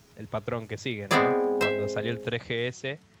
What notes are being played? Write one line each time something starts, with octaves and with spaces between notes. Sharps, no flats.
G#3 B3 C4 E4 G#4 D5
C5 E5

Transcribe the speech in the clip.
el patrón que siguen, ¿no? Cuando salió el 3GS,